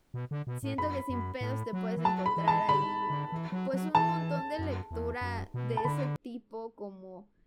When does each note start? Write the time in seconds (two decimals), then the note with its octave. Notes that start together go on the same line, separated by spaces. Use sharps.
0.14 B2
0.31 D3
0.47 B2
0.63 A2
0.78 F#2 B5
1.10 F#2
1.41 A2
1.73 F#3
1.97 E3
2.05 F#3 A5
2.26 B5
2.37 E3
2.48 A5
2.68 D3 B5
3.10 D3
3.32 E3
3.52 F#3
3.73 F#3
3.95 E3 A5
4.59 F#2
4.91 E2
5.21 F#2
5.54 B2
5.77 A5
5.85 D3 B5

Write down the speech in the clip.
siento que sin pedos te puedes encontrar ahí pues un montón de lectura de ese tipo como